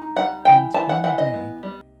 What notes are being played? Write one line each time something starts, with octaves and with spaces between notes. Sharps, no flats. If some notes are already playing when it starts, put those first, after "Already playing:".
Already playing: D#4
G3 F#5
E3 G5
E3 A5
F#5
E3 F#5
D#5
B3
G3